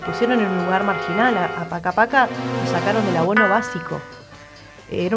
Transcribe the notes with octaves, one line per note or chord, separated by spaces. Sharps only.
C3 G3 B3 F#4 G#4 F5
B2 A#3 C4
B3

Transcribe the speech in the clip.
pusieron en un lugar marginal, a, a Paca Paca lo sacaron del abono básico. Era